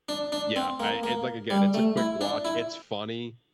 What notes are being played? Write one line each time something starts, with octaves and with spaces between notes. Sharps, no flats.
D4
D4
C4
A#3
A#3
G3
A3
E4
D4
E4